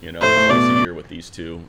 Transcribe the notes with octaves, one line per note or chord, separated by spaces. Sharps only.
A2 A3 C5
A2 A3
B2 B3 D5